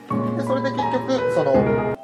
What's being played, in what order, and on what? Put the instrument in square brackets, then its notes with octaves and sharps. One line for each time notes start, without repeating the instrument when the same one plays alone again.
[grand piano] A#2 G#3 C#4 C#6
B5
G#5
A#5
B4
C#2 B2 G#3 G#4
A#4
G#4